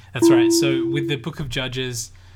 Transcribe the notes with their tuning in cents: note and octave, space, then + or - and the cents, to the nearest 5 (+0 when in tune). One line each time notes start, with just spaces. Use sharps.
E4 +30